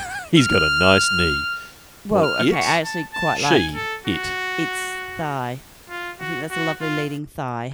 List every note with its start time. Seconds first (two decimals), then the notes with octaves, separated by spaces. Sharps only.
0.39 F6
2.23 F6
2.53 C#6
2.84 A5
3.14 A5
3.45 G#5
3.75 A4
4.06 F#4
5.90 F4
6.20 F#4
6.50 F#4
6.81 F4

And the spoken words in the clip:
He's got a nice knee. well, Well, okay. I actually quite like She, it. its thigh. I think that's a lovely leading thigh.